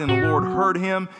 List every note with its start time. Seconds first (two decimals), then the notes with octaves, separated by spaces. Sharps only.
0.08 A2 F#4
0.23 A2
0.39 F#3
0.54 C4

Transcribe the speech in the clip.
and the Lord heard him